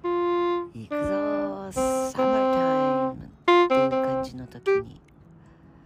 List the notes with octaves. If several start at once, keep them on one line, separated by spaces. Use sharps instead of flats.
F4
D4
C4
C4
F4
C4
C4
G4